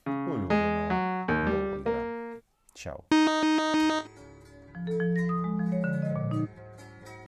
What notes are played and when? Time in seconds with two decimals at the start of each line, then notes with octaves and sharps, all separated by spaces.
0.06 C#3
0.50 G#3
0.90 F#3
1.28 D#2
1.47 G3
1.86 A#3
3.12 D#4
4.75 F3
4.87 A4
5.00 F3
5.16 A#6
5.29 D#6
5.44 G#3
5.59 F3
5.72 C#5
5.84 D3
6.02 D#5
6.16 A#2
6.31 D#4